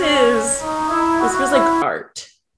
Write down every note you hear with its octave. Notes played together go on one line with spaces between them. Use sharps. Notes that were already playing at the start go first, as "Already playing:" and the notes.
Already playing: C#4
D#4
E4
F#4
E4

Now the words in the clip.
is this feels like art.